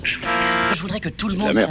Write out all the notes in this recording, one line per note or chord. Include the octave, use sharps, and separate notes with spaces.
F3 A#3 E4